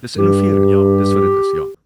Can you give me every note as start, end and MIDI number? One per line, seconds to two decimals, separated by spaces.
0.18 1.33 43
0.18 1.72 67